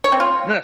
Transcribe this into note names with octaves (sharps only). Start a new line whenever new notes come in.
C#5
C4
F4